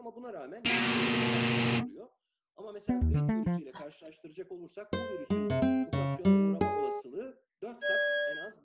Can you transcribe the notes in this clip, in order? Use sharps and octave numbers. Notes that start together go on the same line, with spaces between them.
B2 A#3
B3
D#2
D3
A3
F3
C5
G#3
C3
C4
C#3
G3
G#4
D5 G#6